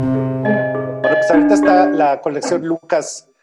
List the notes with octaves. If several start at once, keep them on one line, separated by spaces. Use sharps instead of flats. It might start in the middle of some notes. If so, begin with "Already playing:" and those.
Already playing: C3
G#4
D#5 G#5
G#4
D#5 G#5
D4
G4 D5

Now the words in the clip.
Bueno, pues ahorita está la colección Lucas